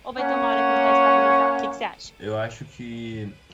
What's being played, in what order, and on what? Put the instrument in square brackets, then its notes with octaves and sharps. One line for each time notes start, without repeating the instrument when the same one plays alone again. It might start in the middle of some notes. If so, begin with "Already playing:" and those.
[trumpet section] A#3 C#4 C#5 F#5